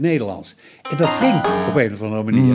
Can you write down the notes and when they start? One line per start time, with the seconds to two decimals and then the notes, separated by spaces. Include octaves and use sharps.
0.85 C4
1.03 A2 C4 D4 D#5 A5 A#5 C6
1.20 E3 A#3 G5 B5 F#6
1.44 F#2 F3 F#3 D4 G#4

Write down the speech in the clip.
Nederlands. En dat wringt op een of andere manier.